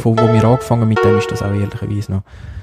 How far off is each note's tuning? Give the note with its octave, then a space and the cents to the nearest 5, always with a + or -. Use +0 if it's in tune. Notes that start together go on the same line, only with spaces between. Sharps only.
A4 -5 E5 +0
F#4 +0 A#4 -10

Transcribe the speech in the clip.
von, wo wir angefangen mit dem, ist das auch ehrlicherweise noch